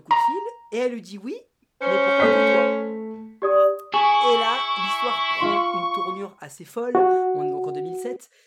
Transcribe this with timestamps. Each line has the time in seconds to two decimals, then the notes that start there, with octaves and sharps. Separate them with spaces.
0.11 A#5
1.82 C#4 C5 C#7
2.20 A3 B6
3.42 G4 D5 D#6
3.94 E4 G#4 C#6
5.40 F4 C6
6.95 F#4